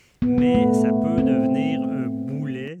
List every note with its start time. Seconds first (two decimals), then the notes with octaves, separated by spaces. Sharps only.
0.22 B3
0.38 B3
0.55 A3
1.18 C4